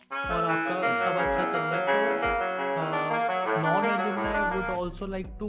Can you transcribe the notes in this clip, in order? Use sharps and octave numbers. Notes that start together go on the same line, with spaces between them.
C#4
A3
E3
C#3
A#3
F#3
C#3
E2
A#3
F#3
C#3
E2
A#3
F#3
C#3
E2
D4
A#3
F#3
A2
D4
A#3
F#3
A2
D4
A#3